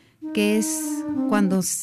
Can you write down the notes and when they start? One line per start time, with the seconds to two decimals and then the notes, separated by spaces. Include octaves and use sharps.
0.22 D#4
0.84 D4
1.15 C4